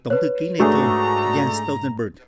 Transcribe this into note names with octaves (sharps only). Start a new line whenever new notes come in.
B4 C#5
G#2 A3 D4 F#4 G#4 A#5